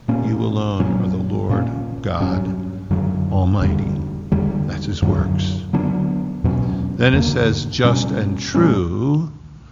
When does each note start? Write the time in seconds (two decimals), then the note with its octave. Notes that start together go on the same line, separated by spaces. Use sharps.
0.08 A#2 A#3 C#4
0.80 A#2 F#3 C#4
1.49 A#2 A#3 C#4
2.20 G2 F#3 C#4
2.90 F#2 D3 F#3
3.61 E2 D3 G3
4.32 E2 D3 G3
5.02 F#2 D3 F#3
5.73 D3 F#3 B3 D4
6.44 E2 B2 F#3 C#4
7.13 E2 D3 A#3
7.84 B2 G3 C#4
8.55 A#2 G3 C#4